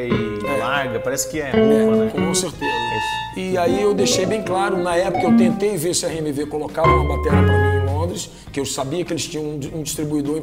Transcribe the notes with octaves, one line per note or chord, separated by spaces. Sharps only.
G#3
C5
A3
F#3
A5 A#5
C4
B3
C#5
E5
F3
F4
F#5
A#3
G3
D2 C#3 F#4 C6
F#2 D3 F#3 G#3 G#4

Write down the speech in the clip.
e é. larga, parece que é roupa, é, né? Com certeza. É e aí eu deixei bem claro, na época eu tentei ver se a RMV colocava uma bateria para mim em Londres, que eu sabia que eles tinham um distribuidor em